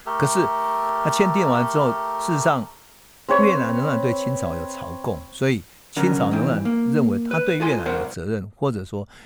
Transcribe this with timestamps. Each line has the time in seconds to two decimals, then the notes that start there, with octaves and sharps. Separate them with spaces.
0.06 A3 G4 A4 A#4
3.29 C4 B4 C#5 C#6
5.96 D3 F#3 C#4 A#4
6.31 G#2 E3 C4
6.65 A#3
7.31 B4
7.60 F4 A4 G#5 C6
7.86 C2 A#4 C5 F#5